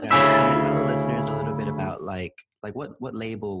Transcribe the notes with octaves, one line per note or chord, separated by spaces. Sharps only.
D2 C#3 F3 C#4 E4 E5